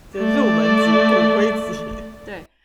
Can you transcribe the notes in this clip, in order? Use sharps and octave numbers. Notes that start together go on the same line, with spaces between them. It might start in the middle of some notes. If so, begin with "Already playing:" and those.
A3 D5